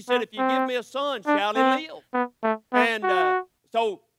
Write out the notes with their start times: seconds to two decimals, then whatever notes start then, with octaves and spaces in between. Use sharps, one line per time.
0.09 B3
0.38 C4
1.27 D4
1.56 C4
2.14 B3
2.43 A3
2.73 B3
3.03 F#4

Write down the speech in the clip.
said, If you give me a son, shall he live? And uh, so